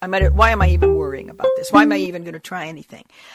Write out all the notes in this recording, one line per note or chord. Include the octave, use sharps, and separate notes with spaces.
C#2
D#2
G4
C5
D4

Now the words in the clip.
Might, why am I even worrying about this? Why am I even going to try anything?"